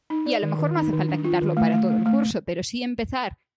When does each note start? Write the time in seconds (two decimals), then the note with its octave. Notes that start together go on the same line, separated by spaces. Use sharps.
0.10 D#4
0.26 D5
0.43 D#3
0.59 D#3
0.76 D#4
0.92 D#3
1.09 D4
1.25 F4
1.41 D#3
1.57 A3
1.74 A3
1.90 A3
2.06 A3